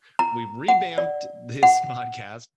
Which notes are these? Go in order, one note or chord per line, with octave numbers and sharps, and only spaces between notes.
A#5
F#5
D5
F#5